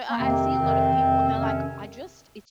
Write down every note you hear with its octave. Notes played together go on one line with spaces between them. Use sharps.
A#3
F2 C3 D#3 C4
F2 C3 D#3
F2 C3 D#3
F2 C3 D#3 C4
C#4